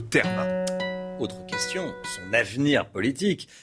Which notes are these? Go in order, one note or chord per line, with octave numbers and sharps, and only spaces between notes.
F#3
B5
B4
B4